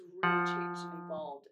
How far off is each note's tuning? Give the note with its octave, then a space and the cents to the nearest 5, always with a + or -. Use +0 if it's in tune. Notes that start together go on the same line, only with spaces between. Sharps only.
F3 +0 F#5 -15